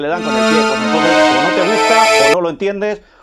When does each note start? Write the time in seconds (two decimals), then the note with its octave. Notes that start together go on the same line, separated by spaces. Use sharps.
0.10 A3 D#6 F6
0.75 D#4 C5 F#5
1.50 A4 E5 D7 D#7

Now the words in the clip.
le dan con el pie. Pues entonces o no te gusta, o no lo entiendes,